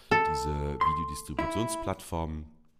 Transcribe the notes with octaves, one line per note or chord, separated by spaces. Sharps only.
A4
C6
E4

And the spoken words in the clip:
diese Videodistributionsplattform